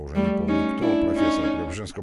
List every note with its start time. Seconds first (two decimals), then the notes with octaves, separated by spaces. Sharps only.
0.15 G3 A3
0.48 C#4 D#4
0.81 D4 E4
1.16 C#4 D#4